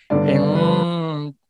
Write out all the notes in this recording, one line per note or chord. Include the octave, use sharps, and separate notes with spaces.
G2 D3 B3 D5
B4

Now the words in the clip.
en un